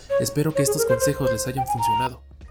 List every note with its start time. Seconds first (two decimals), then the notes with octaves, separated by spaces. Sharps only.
0.10 C#5
0.55 C#5
0.67 G#4
0.78 A#4
0.89 C5
1.01 C5
1.23 C5
1.57 G5
1.68 G#5
1.79 A#5